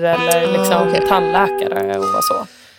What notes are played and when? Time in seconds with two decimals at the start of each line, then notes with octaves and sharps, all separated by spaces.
0.13 B3
0.78 G4 G#5
2.00 D#6